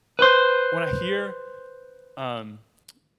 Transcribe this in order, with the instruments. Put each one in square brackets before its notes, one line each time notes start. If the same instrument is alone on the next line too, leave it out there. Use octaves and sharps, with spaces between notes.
[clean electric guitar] B4 C5